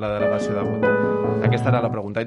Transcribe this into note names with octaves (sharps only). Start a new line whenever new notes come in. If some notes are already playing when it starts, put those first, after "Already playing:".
G#3 D5
G#3
A2
G#3 B4
G#3
A2
B2
B2